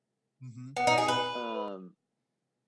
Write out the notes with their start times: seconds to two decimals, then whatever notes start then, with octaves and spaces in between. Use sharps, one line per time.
0.76 B3
0.87 D#4
0.98 G#4
1.08 B4